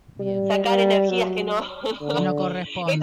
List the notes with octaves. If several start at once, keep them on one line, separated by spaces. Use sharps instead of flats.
G3
G3
F#3
D3